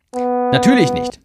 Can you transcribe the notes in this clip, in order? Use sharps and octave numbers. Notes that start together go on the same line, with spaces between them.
B3